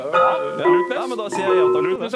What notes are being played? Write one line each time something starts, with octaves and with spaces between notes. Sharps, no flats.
C5 A5 D#6 E6
F4
E4 A5
F#4 A#4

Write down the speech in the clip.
ja. Ja. Lutnes? ja, men da sier jeg ja takk til Lutnes